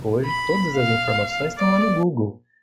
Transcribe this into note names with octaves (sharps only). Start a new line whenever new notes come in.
B5
F5
D5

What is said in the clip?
Hoje todas as informações estão lá no Google,